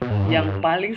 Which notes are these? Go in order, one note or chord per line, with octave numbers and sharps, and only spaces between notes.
B2
G#2
G2
A#2
G2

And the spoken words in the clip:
Yang paling